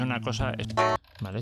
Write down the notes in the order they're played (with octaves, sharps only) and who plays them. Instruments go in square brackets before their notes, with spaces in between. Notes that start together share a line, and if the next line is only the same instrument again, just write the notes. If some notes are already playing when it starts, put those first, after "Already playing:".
Already playing: [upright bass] A2
A2
[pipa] D#3 F#3 A3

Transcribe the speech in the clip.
una cosa. Vale,